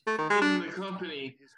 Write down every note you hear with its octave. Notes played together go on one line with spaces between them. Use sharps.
A3
D#3
G#3
D4